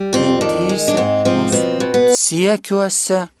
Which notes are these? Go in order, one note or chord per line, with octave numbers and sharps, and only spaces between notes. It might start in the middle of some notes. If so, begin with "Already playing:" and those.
Already playing: G3
F2 C4
D#3 D4
G#3
D4
G#2 C4
F3 C4
B2 C4
B2
B3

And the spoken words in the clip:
mintyse, mūsų siekiuose,